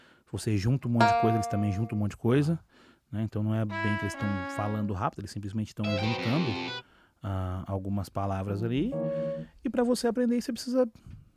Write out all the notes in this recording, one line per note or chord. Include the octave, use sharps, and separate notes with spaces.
A#3
E4
C#4
D#3 G#3 C5 E5
F3 D#4 F#4 B4 G5
F2
A#3 G4
B2 G4
B4
F3
D#3 E3 A#3 C#5